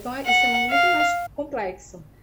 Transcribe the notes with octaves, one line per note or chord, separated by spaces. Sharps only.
F#5
F5